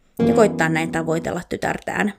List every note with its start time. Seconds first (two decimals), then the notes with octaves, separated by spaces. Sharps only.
0.19 F#2 E3 A#3 B3